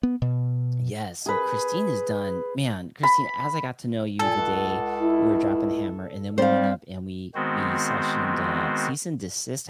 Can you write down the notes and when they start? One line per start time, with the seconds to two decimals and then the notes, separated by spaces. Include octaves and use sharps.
0.03 B3
0.22 B2
1.26 G#4 B4
3.03 B5
4.19 A#2 A4 G#5
4.37 C#2 F#5
5.00 E4
6.38 G3 C4 C5 F5
7.35 D#3 G#3 B3 C4 F#4 C5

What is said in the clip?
Yes. So Christine has done, man, Christine, as I got to know you the day we were dropping the hammer, and then we went up and we we sessioned uh cease and desist.